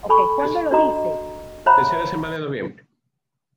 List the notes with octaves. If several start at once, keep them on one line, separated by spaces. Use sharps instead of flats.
A4 G#5 B5 C#6
D4 F#4 D#5 A#5 D6
C5 C#5 E5 F#5 A#5 B5